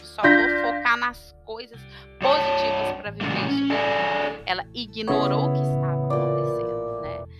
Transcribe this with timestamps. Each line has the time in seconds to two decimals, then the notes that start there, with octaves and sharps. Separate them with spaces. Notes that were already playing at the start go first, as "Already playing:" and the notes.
0.23 D4 F4 G6 A#6 B6
2.22 G2 C#5 A5
3.21 A#2 C#3 E3 G#3 A#3
3.48 C#4
3.70 G#4 A4 D5 G#5
5.08 C#3 B3 E4 C#5
6.10 A#2 D5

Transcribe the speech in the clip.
só vou focar nas coisas positivas para viver isso daqui. Ela ignorou o que estava acontecendo né?